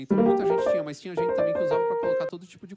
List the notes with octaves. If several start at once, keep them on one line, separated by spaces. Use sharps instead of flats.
G3
A#3
G4
G4
A#4
C5
D5
A#4
C5
D5
C5
A#4
C5